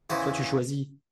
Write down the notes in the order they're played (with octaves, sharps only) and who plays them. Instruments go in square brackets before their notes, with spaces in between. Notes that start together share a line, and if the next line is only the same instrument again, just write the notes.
[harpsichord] E2 C#3 E3 C5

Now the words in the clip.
soit tu choisis